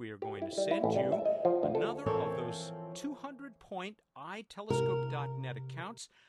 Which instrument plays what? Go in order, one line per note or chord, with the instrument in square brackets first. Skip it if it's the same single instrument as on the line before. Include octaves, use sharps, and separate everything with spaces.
[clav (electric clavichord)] G4
E4
G3
E4
A1
G3
E5
D#5
F3
D2
A4
[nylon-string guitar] E3 F3 C4 A4 A#4 C#5
[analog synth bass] C3 [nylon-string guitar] A#4